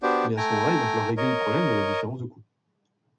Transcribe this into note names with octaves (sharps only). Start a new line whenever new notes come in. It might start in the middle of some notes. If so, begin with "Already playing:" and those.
B3 D4 F#4 G4 C5 D5
A3 G5 G#5 A#5
A#4 C#5 D#5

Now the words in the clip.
mais à ce moment-là, il va falloir régler le problème de la différence de coût.